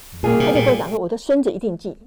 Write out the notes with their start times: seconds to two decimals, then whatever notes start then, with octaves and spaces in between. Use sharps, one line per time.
0.23 A#2 G3 A#3 F4 G#4
0.40 C3
0.55 A#2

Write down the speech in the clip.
嗯，他就跟我讲说，我的孙子一定进。